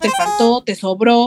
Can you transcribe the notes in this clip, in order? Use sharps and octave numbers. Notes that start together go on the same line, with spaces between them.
E4
C5
G5
F4
G#4